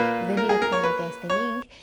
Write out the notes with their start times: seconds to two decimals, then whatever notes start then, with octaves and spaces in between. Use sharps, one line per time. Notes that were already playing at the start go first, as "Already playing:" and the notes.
Already playing: A#2 A#3 B4
0.37 A#4
0.49 G#4
0.62 A#4
0.72 C#5
0.83 B4
1.30 C#5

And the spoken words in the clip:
ve directamente a este link